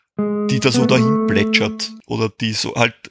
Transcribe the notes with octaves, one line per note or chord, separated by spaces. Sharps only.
G#3
B3
A3
G#3
A3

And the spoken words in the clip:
die da so dahin plätschert oder die so halt